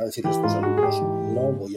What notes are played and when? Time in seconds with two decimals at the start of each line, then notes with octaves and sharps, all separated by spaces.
0.24 E3 G4
0.43 G#2 F4
0.63 G#3 F#4
0.77 G#4
0.83 G#2 G4
1.02 E3
1.22 G#2
1.41 G#3